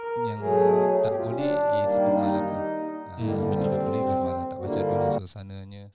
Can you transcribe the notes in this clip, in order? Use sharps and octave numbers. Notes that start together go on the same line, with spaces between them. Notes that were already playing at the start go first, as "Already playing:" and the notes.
Already playing: A#4
B2 F#3 A3 G#4
G4
F4
C#4
D4
D#3 G3 A#3
D4
D#4
D3 G3 A#3 E4
D#4
A#3
B3
C4
D3 G3 A#3 F#4
E4
F4
F#4